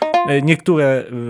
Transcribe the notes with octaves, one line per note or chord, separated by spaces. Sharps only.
D#4
F4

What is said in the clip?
E, niektóre, e,